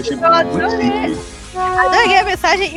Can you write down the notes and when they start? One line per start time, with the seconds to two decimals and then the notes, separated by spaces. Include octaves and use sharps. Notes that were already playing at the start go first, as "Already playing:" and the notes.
0.16 F2
1.55 F#4